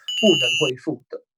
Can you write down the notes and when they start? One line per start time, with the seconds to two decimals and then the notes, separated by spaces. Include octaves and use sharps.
0.08 F#7
0.18 F7
0.26 F#7
0.41 F7
0.44 E7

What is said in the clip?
不能恢复的。